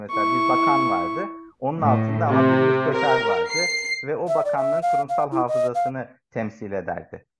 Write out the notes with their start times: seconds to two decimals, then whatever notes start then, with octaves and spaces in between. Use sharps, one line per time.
0.11 E4 C#6
1.81 A2
2.29 C3
2.96 A#4
3.50 C7
4.28 E5
4.45 D5
4.57 E5
4.82 F5
5.09 F5
5.32 E4
5.48 D#5
5.75 F5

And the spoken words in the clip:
Mesela bir bakan vardı. Onun altında ama bir müsteşar vardı ve o bakanlığın kurumsal hafızasını temsil ederdi.